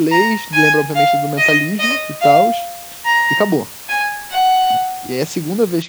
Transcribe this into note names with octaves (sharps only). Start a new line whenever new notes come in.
A#5
G#5
F5
D#5
D#5
F5
A#5
G#5
F#5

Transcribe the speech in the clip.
leis, lembra obviamente do mentalismo e tal, e acabou. E aí é a segunda vez